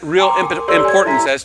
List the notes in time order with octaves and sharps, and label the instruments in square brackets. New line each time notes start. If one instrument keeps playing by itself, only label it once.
[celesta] G5 G#5 A#5 C6 D6
A#4
G4 A4 C#5 D5 C6 E6
G#5 G#6
E4 E5 A#5 B6